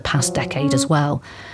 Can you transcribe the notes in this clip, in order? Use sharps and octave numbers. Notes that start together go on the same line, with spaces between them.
F3 F#3
C#4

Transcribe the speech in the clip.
past decade as well.